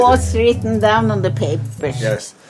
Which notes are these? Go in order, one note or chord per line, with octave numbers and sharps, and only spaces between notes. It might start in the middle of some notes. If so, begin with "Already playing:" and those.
E2 G2
F#2 A2
A2 C#3
E3
B2 D3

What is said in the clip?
thoughts written down on the papers. Yes.